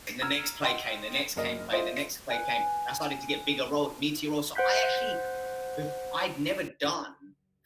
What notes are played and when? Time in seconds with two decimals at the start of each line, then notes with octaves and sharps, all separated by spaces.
0.21 A#5 E6 F6 G#6
0.62 D#5 F#5 G5 C6
1.36 F#1 A#4 D#5
1.72 F4 C5 D#5 E5
2.30 B4 G#5
4.55 C5 F#5 F#6 G6 B6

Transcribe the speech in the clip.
And the next play came, the next came play, the next play came. I started to get bigger roles, meteor roles. So I actually, I'd never done,